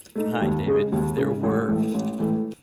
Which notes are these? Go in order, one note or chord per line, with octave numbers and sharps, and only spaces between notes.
A3 D#4
D#2
C#3 G#3
D#2
C#3 G#3
A1
A2 E3 A3
A1
A2 E3 A3